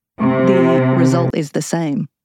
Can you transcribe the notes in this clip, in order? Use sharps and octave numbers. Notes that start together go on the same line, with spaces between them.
C3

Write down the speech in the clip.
the result is the same.